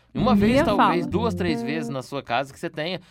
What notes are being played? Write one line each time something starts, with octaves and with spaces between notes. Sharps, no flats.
G#1 C3 G#3
D#1 B1 A#2 C#3
B3 D4
F#2 F3
A#3